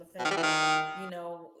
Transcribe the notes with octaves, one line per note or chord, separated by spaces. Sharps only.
B2
D#3
G3
E3
D#3